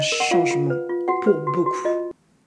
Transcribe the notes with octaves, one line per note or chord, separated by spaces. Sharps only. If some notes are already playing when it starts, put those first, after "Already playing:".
Already playing: D#5
A#4
F#5
F4 F5
F4
B4
F4
F#4 F#5
B4
F#4
F#4
F4 D#5